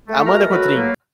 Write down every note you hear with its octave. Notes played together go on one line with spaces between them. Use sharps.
A3
B2 G#3 F#4 A#4 A#5
F#3 F#4 A4 B4
F#3 A#3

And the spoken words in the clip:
Amanda Cotrim,